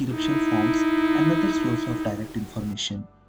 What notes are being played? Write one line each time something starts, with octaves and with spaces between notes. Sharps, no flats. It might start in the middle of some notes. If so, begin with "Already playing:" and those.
D#4 E4